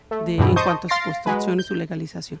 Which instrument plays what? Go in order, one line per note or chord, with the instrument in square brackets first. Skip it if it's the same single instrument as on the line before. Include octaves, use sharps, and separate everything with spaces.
[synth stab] A3
E2 G2 B2 E3
C5 D#5 A5 C#6 D#6 G6
F5 C6 A6 A#6 C7 D7
F#3 G#3 B4
G6